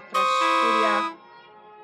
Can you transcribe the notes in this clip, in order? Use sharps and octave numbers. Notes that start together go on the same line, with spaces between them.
C5 C#6 D#6
E4